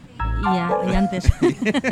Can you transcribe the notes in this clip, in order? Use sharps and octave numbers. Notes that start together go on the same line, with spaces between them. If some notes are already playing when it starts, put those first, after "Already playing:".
A1 A#5 E6 G#6
F#5 A5 C6 D6 F6
A4 B4 C5 D5 G#5 A5
F5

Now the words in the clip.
Y, a- y antes.